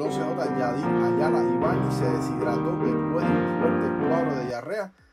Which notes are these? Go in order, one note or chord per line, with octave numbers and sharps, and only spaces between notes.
D3 G3 C4
D3 G3 C4
A#2 F3 A#3
A#2 F3 A#3
C2 C3 D#3 G3
C2 C3 D#3 G3
D#3 G3 A#3
D#3 G3 A#3
G2 F3 A#3
G2 F3 A#3
D3 A3 C4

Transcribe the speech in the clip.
11J Yadir Ayala Ibáñez se deshidrató después de un fuerte cuadro de diarrea